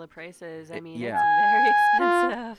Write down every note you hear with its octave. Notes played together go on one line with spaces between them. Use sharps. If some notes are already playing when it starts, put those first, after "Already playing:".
G#5
F4